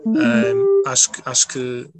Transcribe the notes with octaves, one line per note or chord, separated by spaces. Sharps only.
A3
D#4
A#3
A3
G4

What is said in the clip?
um, acho, que, acho que,